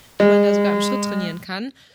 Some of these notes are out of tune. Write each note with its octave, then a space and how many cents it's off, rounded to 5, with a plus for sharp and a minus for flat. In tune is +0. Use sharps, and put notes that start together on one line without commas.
G#3 -30